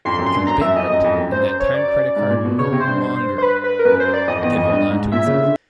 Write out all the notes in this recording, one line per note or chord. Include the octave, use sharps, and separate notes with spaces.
F2 C6
F#2
C6
G2
F#2 A#5
F#2 E5
F2 D#5
F#2
F2
F#2
C5
C5
C#5
D5
G#2
A#2
B2
C#3 C#5
C3
C5
G2
C5
C5
B4
B4
A#4
F#2 B4
C5
D5
F2 D#5
E2
F2
G2
G#2
A#2 E5
C#3
D3